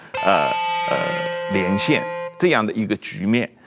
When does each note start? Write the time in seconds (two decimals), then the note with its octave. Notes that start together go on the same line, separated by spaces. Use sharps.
0.14 C5 A5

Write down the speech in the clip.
呃呃连线，这样的一个局面，